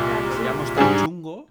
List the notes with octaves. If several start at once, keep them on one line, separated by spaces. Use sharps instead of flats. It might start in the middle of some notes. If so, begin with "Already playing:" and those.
Already playing: C2 A#2 G#3
G#2 G3 D4 G#4